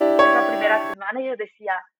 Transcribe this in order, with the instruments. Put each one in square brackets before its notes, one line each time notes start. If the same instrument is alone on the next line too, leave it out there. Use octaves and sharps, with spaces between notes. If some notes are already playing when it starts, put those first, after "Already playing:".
Already playing: [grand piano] D4 E4 G4
C#5